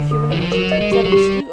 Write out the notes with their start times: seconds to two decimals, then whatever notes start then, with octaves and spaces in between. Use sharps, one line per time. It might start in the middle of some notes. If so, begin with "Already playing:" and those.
Already playing: D3
0.11 A4
0.31 E3 C#5
0.41 F3
0.51 F#3 A#4
0.72 D#5
0.81 G#3
0.92 G3 G4
1.05 F#3
1.12 G3 G4